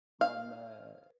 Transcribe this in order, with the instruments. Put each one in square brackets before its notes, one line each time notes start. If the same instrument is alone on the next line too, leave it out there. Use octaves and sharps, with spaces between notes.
[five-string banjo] F5